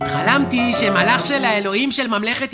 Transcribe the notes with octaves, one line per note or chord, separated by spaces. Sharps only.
C#3 E5 F#5
F3
F#2
F#2 D#5 F5
D5 E5
C#3
D5 E5
F3 D#5 F5
E3
G3